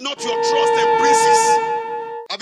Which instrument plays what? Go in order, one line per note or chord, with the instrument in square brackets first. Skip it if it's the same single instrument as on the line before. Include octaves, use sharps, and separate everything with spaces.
[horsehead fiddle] A#4 A5